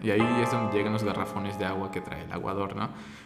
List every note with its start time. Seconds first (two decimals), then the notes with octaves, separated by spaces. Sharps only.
0.20 G#4 C5 D5 E5 A5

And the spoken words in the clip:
Y ahí es donde llegan los garrafones de agua que trae el aguador, ¿no?